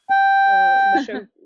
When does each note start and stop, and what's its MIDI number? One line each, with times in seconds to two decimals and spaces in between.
0.10 0.97 79